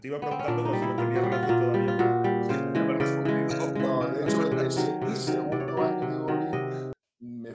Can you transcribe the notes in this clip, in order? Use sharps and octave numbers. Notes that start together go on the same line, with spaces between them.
B3
C4
C#4
A#2 D4
D#4
G3
E4
A#2 F4
F#4
G3
F4
F#4
A#2 F4
G3
F4
A#2 F#4
G3
C#3 C5
E3 G#3
C#3 D5
E3 G#3
C#3
E3 G#3
C#3
E3 G#3
C3
D#3 F#3
C3
D#3 F#3
C3 D5
C#5
D5
D#3 F#3
C3
D#3 F#3
C3 D#5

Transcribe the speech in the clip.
te iba a preguntar luego si tenía relación todavía, pero ya veo, ya me has respondido. No, de hecho, el, segundo año que volví, me